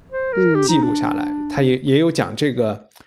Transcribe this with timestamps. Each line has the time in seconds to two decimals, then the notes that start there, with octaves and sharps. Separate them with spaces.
0.12 C5
0.33 A#4
0.55 G4
0.69 D#4
0.82 D4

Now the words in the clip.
嗯记录下来。他也也有讲这个